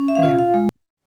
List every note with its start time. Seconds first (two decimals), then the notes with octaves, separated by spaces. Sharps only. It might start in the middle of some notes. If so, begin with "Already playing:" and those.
Already playing: C#4
0.08 E5
0.15 F5
0.23 F4
0.39 F5
0.54 G#3